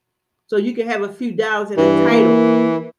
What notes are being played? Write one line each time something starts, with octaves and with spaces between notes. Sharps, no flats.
G2 E3
A#3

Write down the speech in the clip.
So you can have a few dollars in a title